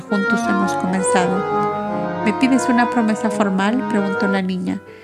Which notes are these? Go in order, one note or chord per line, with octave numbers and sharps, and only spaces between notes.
A#4
A#3
F4
C#4
F#3
B4
D#3
G#4
G#3
G#3
F3
D#4
F4
A#3
B4
D#4
D#4
B3
G#3
G#3
G#3
D#4
A#4
B3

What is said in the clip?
juntos hemos comenzado. ¿Me pides una promesa formal? preguntó la niña.